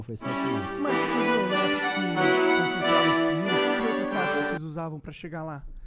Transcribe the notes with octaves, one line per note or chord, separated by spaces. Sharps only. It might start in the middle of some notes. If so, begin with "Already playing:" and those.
G3 C#4 E4
G4
E3 B3 D4 G4
B4
G3 D4 D5
F#5
F#3 B3 E4 F#5
F#5
E3 B3 E4 D5
G3 B3 D4 D5
C#5
D3 G3 D4 G5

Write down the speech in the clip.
Foi esforço demais. O que mais vocês faziam na época que s- concentrava os cinco? Que outras táticas vocês usavam pra chegar lá?